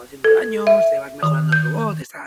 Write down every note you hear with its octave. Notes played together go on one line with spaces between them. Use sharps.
A4
E5
D#3
G6